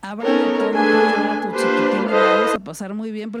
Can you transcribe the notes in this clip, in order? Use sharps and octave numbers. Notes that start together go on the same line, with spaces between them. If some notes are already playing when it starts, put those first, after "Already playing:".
B3 C#4 D#4 A4 A#4 C#5
A3 D4 G#4 A4 B4 G#5
A#3 D4 F4 G4 B4 C5
E4 A4 B4 C5 D#5 F5